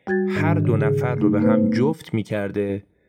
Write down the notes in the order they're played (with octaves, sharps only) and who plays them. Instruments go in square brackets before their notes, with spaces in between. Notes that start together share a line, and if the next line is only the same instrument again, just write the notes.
[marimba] G3 F#4 G#6 A6
G#2 D#3 D4
C#3
G#4
A3 D#4
A3 B3 B4 C5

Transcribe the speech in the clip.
هر دو نفر رو به هم جفت می‌کرده